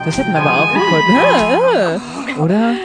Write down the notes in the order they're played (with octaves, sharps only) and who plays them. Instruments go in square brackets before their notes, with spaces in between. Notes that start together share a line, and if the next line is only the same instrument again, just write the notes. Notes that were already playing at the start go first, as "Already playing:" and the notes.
Already playing: [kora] C3 F3 D#4 [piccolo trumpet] G5
[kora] F3 G#3 B3 [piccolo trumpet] G#5
[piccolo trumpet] B5
[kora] F3 C4 G4 [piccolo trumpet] G#5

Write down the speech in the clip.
Das hätten wir aber auch gekonnt. Oder?